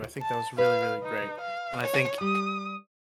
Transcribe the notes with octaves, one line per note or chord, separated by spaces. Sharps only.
A5
B4 F5
D#4
F5
C#5
G3 D#6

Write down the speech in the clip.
I think that was really, really great. And I think